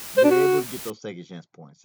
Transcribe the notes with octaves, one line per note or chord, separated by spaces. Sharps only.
C5
D4
F#4